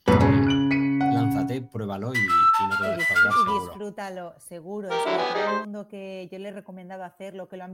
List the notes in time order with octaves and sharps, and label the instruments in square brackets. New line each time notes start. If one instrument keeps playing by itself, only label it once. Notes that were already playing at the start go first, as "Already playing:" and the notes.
[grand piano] B1 F2 G#2 [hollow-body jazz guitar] B3
[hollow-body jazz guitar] C#3
[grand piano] F#6 D7 F#7
B6 C#7 D#7
F#5
[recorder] B6
E6
A5
F6
E5
B6
F6
D6
B5
[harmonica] G4 A#4
D3 F#3 E4
B3 G4 G#5
G3 D#4 G#4
C5